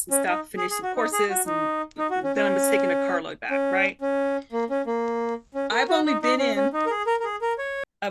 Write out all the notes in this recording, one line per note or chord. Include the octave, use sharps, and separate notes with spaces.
C#4
D#4
G#4
G#4
F#4
D#4
G#4
F#4
D#4
D#4
F#4
C#4
C#4
C#4
C#4
A#3
C#4
A#3
C#4
A#4
F#4
D#4
D#4
C#4
C#4
D#4
A#4
G#4
A#4
A#4
G#4
A#4
C#5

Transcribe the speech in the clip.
some stuff, finish some courses, and then I was taking a carload back, right? I've only been in, I